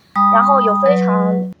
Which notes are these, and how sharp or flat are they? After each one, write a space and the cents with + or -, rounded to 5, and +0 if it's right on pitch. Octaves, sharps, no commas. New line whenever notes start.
G3 +35 B5 -10 D#6 -5
F#3 -10 B4 +0